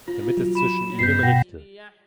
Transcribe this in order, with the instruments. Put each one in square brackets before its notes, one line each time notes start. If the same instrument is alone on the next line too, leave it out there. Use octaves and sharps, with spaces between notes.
[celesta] F4
[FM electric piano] F#3
[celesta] B5 E7
[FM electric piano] G2 B3 B6 [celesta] G6 C7
[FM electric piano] B2 [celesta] F#5 G5 A#6